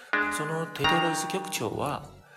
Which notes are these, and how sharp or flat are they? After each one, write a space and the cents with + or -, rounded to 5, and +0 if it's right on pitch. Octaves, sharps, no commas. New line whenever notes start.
G#3 +0 D4 +0
D#3 +25 D4 +20 A#5 +0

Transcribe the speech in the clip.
そのテドロス局长は、